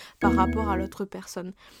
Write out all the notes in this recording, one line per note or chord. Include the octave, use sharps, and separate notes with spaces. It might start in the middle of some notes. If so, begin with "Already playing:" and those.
D#2 A#3 B3 E4 G#6 C#7